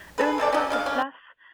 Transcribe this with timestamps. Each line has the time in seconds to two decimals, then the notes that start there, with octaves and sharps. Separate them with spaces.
0.18 G#4 A4 B4
0.38 C3 E3 A4 D5
0.52 F#3 C#4
0.70 C#3 D4 F5
0.86 C#4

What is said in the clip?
Une fois sur place,